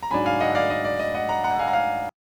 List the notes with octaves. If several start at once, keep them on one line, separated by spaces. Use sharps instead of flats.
A#5
G#2 F#3 D4 G#5 B5
F5 G#5
D#5 F#5
D5 F5
D#5
D5
D#5
D#5 F#5
F#5 A#5
F#5 A#5
F5 G#5
A#5
F5 G#5